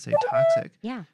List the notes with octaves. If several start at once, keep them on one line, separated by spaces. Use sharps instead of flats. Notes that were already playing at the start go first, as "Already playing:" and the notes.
D5
A5
B4
G#5
E5